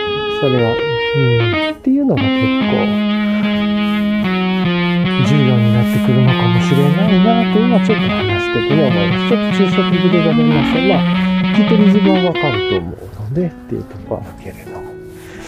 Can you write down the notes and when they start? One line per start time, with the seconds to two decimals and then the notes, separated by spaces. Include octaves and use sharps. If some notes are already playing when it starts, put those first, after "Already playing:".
Already playing: G#4
0.59 A#4
0.80 A#4
1.40 F4
1.54 D#4
2.17 C#4
2.21 C4
2.61 G#3
3.43 G#3
4.24 F#3
4.65 F3
5.05 F#3
5.26 G#3
6.27 F3
7.08 F#3
7.89 F3
7.99 F#3
8.09 G#3
8.19 F#4
8.29 F4
8.70 G#3
8.90 F3
9.11 F#3
9.31 G#3
9.51 F#3
9.72 F#3
9.92 F#3
10.12 G#3
10.32 A#3
10.51 D#4
10.62 C#4
10.73 C4
10.93 F3
11.14 F#3
11.44 F#3
11.54 G#3
11.67 F3
11.81 F#3
11.94 F#3
12.05 D#4
12.15 F#4
12.35 F4
12.55 F#4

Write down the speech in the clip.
それは、うん。っていうのが結構、重要になってくるのかもしれないなと今ちょっと話しててね思います。ちょっと抽象的でごめんなさい。まあ、聞いてる自分はわかると思うのでっていうところあるけれども。